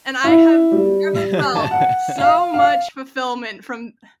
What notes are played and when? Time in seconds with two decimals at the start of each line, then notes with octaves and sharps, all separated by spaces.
0.24 E4
0.72 G3
1.55 A5
1.71 F#5
2.18 F5
2.54 F5